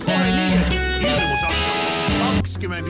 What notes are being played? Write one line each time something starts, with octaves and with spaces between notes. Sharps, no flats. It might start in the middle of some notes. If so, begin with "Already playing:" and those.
F#3
F#4
D5 F#5
G#5
E4 G#4
G2 A3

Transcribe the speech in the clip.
kohe nii, et hirmus hakkab. kakskümmend